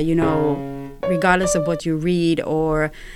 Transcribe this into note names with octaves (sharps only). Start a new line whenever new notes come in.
C#3
C#5
D5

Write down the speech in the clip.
you know regardless of what you read or